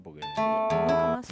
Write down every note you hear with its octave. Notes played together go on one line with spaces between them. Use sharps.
A5
A3
E2
E4